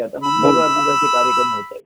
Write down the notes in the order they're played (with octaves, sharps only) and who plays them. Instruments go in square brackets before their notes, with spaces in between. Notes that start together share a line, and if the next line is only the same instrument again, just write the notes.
[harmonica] B5 E6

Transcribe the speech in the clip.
आता मंगळवार बुधाचे कार्यक्रम होत आहेत.